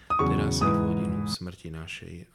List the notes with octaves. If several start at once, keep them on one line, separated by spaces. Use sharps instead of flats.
D#6
E2 C#3 F#3 C#6
G#2 E3 D#6